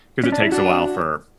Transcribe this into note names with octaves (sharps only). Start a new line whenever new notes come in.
C#4
D4
E4
D4 F#4